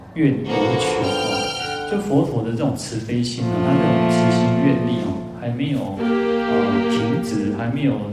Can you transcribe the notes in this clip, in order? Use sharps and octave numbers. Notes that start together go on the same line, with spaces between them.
D3 F3 A#3 B3 F#4
G5 F6 G6
D3 F#5
A#2 F3 A3
A#3 G4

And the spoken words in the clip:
愿无穷哦，就佛陀的这种慈悲心呢，他这种慈心愿力哦，还没有呃停止，还没有